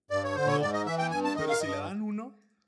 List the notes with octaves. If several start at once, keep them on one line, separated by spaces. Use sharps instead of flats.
G2 D5
C#5
D3 C5
C#5
G#2 D5
D#5
E3 E5
G5
G2 G#5
A5
D#3 D#5
F5
G2 D#5